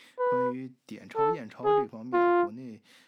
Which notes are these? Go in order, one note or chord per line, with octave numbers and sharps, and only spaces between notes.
B4
A4
G#4
F4